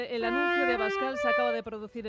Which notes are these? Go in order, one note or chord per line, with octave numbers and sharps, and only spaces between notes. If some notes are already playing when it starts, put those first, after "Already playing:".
F4
G4
D5